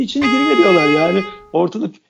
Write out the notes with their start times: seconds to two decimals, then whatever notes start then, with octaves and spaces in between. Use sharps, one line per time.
0.21 G#4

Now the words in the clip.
içine giriveriyorlar yani. Ortada